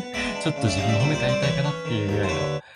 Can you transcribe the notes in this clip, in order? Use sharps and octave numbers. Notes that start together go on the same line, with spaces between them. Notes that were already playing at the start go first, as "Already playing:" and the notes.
Already playing: B3
G#3 D5 E5
D4
C#3
D5 E5
G3 D#5 F5
D5 E5
A#2 C5 D5
C5 D5
C2
C5 D5
E3 B4 C#5
C#4
D#3
D#2
C5
D3 B4 C#5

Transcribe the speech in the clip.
ちょっと自分を褒めてあげたいかなっていうぐらいの